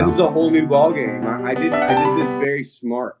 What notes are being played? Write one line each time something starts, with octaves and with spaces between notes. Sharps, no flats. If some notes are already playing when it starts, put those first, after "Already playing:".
Already playing: D3
A3
C4
B2
B2
A3
C4
B2
B2
G3
B3
D4 E5
F#5
C3 G5
A5
G3 B5
B3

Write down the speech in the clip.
This is a whole new ball game. I, I didn't I did this very smart.